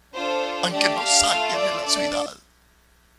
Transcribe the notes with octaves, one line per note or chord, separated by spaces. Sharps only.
D4 F4 A4 C5
A3 D4 G4 D5
F5
A3 F4 A4
D5
D4 A4 D5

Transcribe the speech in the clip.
aunque nos saquen de la ciudad,